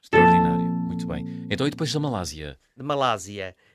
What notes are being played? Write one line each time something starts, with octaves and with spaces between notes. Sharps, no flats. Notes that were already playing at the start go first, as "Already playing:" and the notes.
A#2 F3 C4 A4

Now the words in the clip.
Extraordinário, muito bem. Então, e depois da Malásia? De Malásia,